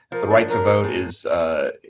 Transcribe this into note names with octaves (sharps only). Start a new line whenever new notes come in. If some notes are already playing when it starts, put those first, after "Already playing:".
F3 A#4
D4
F#3 A#4
G#4
A2